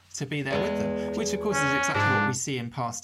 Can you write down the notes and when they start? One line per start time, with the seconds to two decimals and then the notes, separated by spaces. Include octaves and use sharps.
0.50 E2 G#3 B3
1.53 C#4
1.94 G#2 F3 G#3 D4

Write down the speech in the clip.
to be there with them, which of course is exactly what we see in past